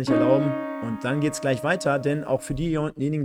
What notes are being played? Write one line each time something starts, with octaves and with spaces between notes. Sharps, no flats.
C#4 D#4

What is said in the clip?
nicht erlauben. Und dann geht es gleich weiter, denn auch für diejenigen,